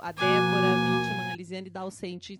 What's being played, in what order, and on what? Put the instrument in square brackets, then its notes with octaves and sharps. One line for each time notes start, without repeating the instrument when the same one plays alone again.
[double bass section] B2 F3 A#3 [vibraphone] F#4 D6 [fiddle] G#5